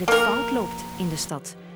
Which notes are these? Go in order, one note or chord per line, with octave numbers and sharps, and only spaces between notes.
A#3 A#4